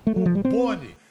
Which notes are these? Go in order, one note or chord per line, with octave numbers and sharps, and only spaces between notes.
A3
F#3
F3
G3
C4